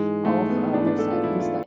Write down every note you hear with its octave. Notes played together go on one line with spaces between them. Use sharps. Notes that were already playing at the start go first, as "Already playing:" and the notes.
Already playing: G#2 E3 G#3
G#2 E3 A3
B3
G#2 E3 D4
D4
A4
F4
G#2 E3 E4
F4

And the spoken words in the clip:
auch ähm, seitens der